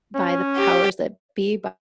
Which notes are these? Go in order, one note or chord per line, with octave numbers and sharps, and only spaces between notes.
C#4
G4